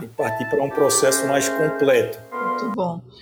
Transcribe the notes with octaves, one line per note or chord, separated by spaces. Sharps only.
E4 E5 A5
C#2 F#2 G4
G#3 A3 C#4 A#4 C5
D2 B3 A#4 F5 C6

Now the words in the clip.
Tem que partir para um processo mais completo. Muito bom.